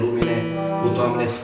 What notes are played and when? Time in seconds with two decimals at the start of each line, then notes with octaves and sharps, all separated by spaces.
0.22 E3
0.52 G3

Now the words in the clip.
lumine, ut omnes